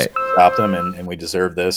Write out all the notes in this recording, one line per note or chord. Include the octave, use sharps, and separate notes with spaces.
C5 E6